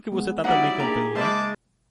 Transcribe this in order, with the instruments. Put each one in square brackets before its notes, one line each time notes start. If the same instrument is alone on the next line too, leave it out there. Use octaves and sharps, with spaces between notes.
[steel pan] G#3 B3
[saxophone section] F#3 G3 F#4 [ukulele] D#4 F#5 [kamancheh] E4 D5
[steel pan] A#3 D#4 [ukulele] D4 A#5 [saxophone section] G4 G#4
[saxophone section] C#3 G#3 [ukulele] C5 [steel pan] E5 B5 [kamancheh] A5 D6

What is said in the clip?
que você está também cantando, né?